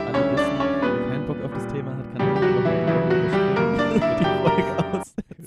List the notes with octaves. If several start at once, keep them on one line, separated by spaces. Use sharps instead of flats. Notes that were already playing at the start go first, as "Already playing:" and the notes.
Already playing: D2 D3 G3 E4 G4 E5
D2 D3 G3 C#4 C#5
D4 D5
C#4 C#5
A#2 G3 B3 B4
A#2 G3
E2 C#3 F#3 G3 G4
G4
F#3 F#4
E3 E4
E2 C#3 E3 F#3 E4
F#3 F#4
G3 G4
F#2 C#3 F#3 A#3 A#4
D4 D5
E4 E5
F#2 C#3 F#3 G4 G5
A#4 A#5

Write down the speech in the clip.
alle wissen, wer keinen Bock auf das Thema hat, kann dann auch einfach mal die Woche überspringen und die Genau. Folge aussetzen.